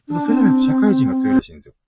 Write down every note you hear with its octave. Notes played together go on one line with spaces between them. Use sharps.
D4
C4
C4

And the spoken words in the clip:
あとそれでもやっぱ社会人が強いらしいんですよ。